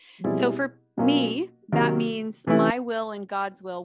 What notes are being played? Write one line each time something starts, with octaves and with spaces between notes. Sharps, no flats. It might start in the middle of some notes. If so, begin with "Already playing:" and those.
B2 G3 C4 E4 G#4
B2 F#3 A#3 C#4 F4
C3 D#3 F#3 A#3
C3 E3 A3 C#4 E4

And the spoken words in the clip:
Mhm. So for me, that means my will and God's will.